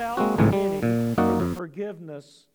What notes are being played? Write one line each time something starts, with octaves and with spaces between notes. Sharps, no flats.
G#3 A#3 C4 F#4
G#1 C#2 A2 E3 F#3 G#3
G3
A#2
F#2 A#3 D#4 F#4 D5 F#5
F2